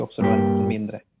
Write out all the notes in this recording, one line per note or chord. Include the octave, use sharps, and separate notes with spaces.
G2 A#3 G4